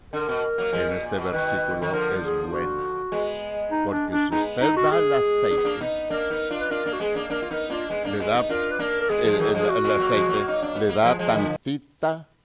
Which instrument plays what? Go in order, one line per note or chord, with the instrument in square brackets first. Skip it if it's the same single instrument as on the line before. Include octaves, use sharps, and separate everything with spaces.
[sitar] D3 [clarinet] A#4
[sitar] B2
F#3 A#3
F3 G#3
B2
A#2
B2
[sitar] B2 D#3 [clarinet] B4
[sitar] D#3
[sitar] D3 F3 [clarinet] A#4
[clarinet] G#4
F#4
[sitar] G#3 B3
[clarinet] D#4
D4
D4
[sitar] G#3 B3 [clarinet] D#4
[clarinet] D#4
F#4
G#4
[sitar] D4
B3
A#3 D4
B3 D#4
[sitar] A#3 D4 [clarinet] A#4
[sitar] B3 D#4
D4 F4
[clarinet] B4
[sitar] D4 F4 [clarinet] A#4
[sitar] A#3 D4
[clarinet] F#4
[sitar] G#3 B3 [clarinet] G#4
[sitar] A#3 D4
[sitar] A#3 D4 [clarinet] A#4
[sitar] F4
[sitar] B3 D#4 [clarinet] A#4
[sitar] A#3 D4 [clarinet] F4
[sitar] G#3 B3
A#3 D4
G#3 B3
B3 D#4
[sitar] D4 F4 [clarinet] A#4
[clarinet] B4
[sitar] A#3 D4 [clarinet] A#4
[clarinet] A#4
[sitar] G#3 B3 [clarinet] G#4
[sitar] F3 G#3
D#3 F#3
F3 G#3
[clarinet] G#4
F#4
[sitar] G#3 B3
F#3 A#3
F3 G#3
F#3 A#3
D#4
D4
B3
A#3
F3 G#3
F3 G#3
D3 F3